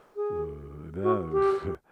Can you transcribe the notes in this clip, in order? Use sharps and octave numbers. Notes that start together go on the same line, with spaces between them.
G#4
F#4
G4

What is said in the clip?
euh, eh